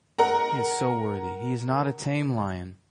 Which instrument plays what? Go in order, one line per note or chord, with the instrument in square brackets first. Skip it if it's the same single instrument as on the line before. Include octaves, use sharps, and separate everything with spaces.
[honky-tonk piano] A#4 F#5 A#5